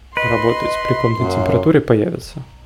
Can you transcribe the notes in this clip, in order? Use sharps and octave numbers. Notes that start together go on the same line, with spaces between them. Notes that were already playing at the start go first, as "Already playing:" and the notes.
B4 D#5 C6
F#2 A#3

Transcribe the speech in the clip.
работать при комнатной температуре, появятся.